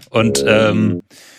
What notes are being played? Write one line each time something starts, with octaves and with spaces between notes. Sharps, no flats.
C#2
F2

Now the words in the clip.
Und ähm,